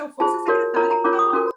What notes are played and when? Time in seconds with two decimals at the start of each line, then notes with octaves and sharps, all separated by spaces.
0.20 F4 G#4 C5 A5
0.48 F#4 A#4 C#5
0.76 F4 A#4 C#5 A#5
0.91 A#5
1.04 C#4 F4 A#4 C#5 D6
1.19 D#6
1.33 C#4 F#4 A#4